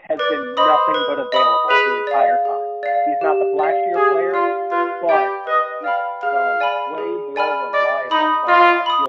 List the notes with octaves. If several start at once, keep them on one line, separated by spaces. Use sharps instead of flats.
B4 D5
C5 D#5 B5 D#6
B4
D#5 B5 D#6
G#4 B4
D5 F5
G#4
D5 F5
G4
D5 F5
G4 G#4
F4 D5 F5
F4 B4
G4 D5 G5 B5
B4 D#5
D5 F5 G5 B5
G#4 F5
D5 G#5 B5 F6
G#4
D5 G#5 B5 F6
D5 D#5
D#4 B5 D#6
F4 D#5
B5 D#6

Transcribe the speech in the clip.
has been nothing but available the entire time. He's not the flashier player, but he's a way more reliable player. I feel